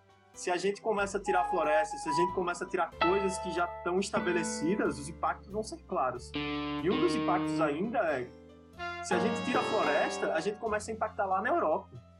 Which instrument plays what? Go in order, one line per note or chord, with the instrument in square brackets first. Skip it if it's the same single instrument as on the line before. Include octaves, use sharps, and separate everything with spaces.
[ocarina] G#5
G#5
G#5
G#5
B5
[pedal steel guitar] E5 A5 E6
A3 B4
[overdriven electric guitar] D3
D#3
[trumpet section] F4 F5
[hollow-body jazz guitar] G#2 F#3 G#5 [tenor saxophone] A#3 [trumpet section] C#4 D#4 C#5
[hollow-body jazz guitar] D2 A#2 A4 [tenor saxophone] G3
[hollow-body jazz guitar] F5 F#5 A#5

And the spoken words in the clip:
se a gente começa a tirar florestas, se a gente começa a tirar coisas que já estão estabelecidas, os impactos vão ser claros. E um dos impactos ainda é, se a gente tira a floresta, a gente começa a impactar lá na Europa.